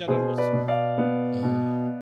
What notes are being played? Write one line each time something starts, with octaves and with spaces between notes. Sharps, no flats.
B2 G#4 C5
B4 D5
B2
D5 F5
B3
B2